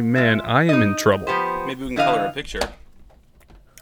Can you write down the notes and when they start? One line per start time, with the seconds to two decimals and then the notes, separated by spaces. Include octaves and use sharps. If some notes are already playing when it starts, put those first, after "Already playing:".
0.15 G#3 F4 E5
0.69 D#4 D#5
1.27 F3 B3 G4 C5
1.96 D3 E3 D#5 F5